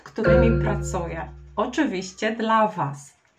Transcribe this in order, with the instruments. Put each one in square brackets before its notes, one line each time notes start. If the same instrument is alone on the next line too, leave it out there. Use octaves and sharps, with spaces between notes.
[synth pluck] C2 D3 F4 C5 F6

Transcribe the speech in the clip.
którymi pracuję. Oczywiście dla Was.